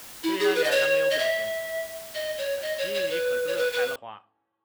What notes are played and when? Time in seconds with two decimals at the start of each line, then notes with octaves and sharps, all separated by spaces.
0.24 E4
0.40 G#4
0.55 B4
0.64 D#5
0.71 C#5
1.11 D#5
1.19 E5
2.15 D#5
2.38 C#5
2.62 D#5
2.78 C#5
2.94 C#5
3.10 B4
3.47 C#5
3.57 B4
3.73 B4